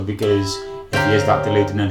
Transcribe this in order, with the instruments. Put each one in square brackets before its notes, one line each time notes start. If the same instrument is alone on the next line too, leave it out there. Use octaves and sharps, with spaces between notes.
[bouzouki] E4 [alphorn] G4
[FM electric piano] D3 [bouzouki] C4 A#4 [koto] G4 F5 G5 [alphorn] C#5